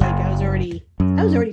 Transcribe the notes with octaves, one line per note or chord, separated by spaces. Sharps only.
F#1
F#2